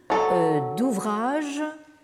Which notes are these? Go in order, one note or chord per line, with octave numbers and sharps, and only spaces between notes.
F#3 A4